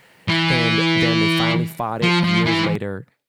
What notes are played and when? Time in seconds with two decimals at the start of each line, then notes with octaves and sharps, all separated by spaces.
0.28 E3
2.02 F3
2.24 F3
2.46 E3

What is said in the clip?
And then they finally fought it years later.